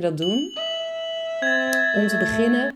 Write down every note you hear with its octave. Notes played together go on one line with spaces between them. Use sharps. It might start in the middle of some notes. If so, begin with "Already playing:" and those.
F#7
E5
C4 G#6 A6
A3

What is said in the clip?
dat doen? Om te beginnen